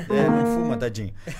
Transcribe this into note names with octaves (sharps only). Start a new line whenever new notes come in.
G#3
D#3
A#3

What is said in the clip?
É, não fuma, tadinho.